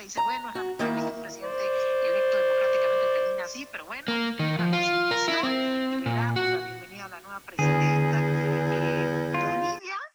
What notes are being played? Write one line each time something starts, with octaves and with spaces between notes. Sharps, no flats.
A#5
F#4
D#3 A#3 E4
C5 D5
A#3
D#3
F3
F4
A#4
E4
C4
A#2
F#4
E2 D3 G#4
F4